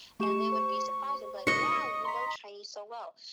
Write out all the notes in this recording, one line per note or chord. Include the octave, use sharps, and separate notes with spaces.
A3 G4 C#6 E7
C5
D#5 C#6 D#6
A#5 C6 B6